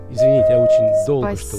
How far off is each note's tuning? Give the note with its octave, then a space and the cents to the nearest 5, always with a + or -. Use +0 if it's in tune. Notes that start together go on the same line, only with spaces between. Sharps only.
D#5 +20